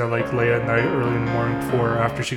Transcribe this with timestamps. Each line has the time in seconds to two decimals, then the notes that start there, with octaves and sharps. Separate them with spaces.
0.04 A#4
0.12 C5
0.19 C#2 C#5
0.41 F3
0.48 C5
0.63 C#3
0.77 A#4
0.84 C#2
1.06 C#2
1.26 F3
1.47 C#3
1.69 C#2
1.90 A#1